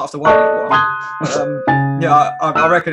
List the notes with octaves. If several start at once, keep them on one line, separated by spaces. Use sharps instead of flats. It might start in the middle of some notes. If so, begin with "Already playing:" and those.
A4 D5 D#5 A5 C#6 F#6
A5 C6 D#6 F#6 G#6 G7
C5
C#3 G#5 A6
F#5
E6 F#6 D#7